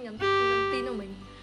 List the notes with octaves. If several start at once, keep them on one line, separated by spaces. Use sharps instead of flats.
G4